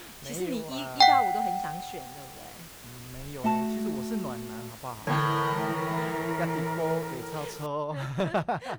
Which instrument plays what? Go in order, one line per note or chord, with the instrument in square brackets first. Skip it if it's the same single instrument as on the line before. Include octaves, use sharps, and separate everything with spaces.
[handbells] F#5 G5
[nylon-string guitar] A3 F#4 A5
[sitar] A2 [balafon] D3 [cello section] E3 [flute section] A#4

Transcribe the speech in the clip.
没 其实你一一到五都很想选，对不对？嗯，没有哎、其实我是暖男，好不好？嘎底波北超抽，